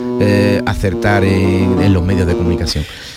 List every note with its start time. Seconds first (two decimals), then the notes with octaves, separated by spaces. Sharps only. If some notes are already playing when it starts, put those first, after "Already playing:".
Already playing: B2
0.93 A#2
1.09 A#2
1.26 G#2
1.43 A#2
1.60 B2
1.77 D3
2.11 B2
2.28 A#2
2.44 A#2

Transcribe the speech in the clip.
eh, acertar en, en los medios de comunicación.